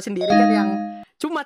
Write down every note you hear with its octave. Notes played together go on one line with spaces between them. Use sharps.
D#5
G#3 D#4 F5